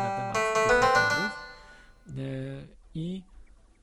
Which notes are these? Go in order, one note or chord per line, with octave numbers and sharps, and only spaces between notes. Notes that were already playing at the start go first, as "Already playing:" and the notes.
Already playing: G3
A3
A3
B3
C4
D4
D4